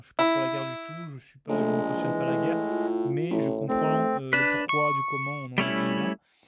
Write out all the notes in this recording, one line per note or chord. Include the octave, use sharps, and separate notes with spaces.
E4
A#1 G#3 A3
E3
A2
F4
A1 A2
F1 A3 C4
D4 B4
C#6
G3 A3 C#4 E4